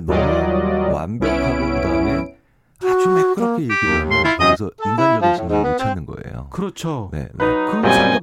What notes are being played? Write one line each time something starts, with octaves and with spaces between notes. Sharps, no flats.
D#2 F#3 G3 F4 D5 D#5
G1 C2 B3 C#4 E4 D7
F#4
A#3
G4
D#2
C6
E4 F4
F#2 C3 D#5 D#6
A4
E4
F3
A2
G#2
B3
C4
F#3 D#4 B4
F#2 A#2 C#3 G3 C4 D#5 G#5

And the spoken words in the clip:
너무 완벽하고 그 다음에 아주 매끄럽게 얘기를 하면 거기서 인간적인 측면을 못 찾는 거예요. 그렇죠. 네, 네. 그 상점